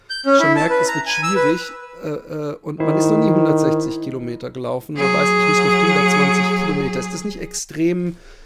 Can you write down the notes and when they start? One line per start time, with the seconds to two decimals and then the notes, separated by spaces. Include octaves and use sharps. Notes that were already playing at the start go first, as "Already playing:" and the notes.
0.10 G6
0.26 C#4
0.40 E4
0.56 A5
0.70 B4
0.88 A#5
1.06 G#5
1.23 E6
1.35 B4
2.80 D#3 E4 C5
4.96 F#3 G#4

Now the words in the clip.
schon merkt, es wird schwierig äh, äh, und man ist noch nie 160 Kilometer gelaufen und man weiß, ich muss noch 120 Kilometer. Ist das nicht extrem